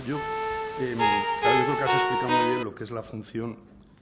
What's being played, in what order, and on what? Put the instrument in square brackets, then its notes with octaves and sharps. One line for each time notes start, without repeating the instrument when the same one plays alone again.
[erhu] A4
[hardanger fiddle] G#4 [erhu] A#4
[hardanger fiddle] G#4 [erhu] A4
[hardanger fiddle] F#4 [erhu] A#4
[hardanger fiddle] D#4 [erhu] B4